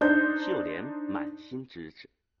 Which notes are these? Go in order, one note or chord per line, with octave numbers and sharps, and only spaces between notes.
D4 D#4 C5 G6